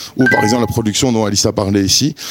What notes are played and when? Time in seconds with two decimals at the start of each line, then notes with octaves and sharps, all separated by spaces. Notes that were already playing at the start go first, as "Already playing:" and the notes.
0.21 F#6
0.26 G6
0.32 B6
0.37 G#5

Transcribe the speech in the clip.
ou par exemple la production dont Alissa parlait ici,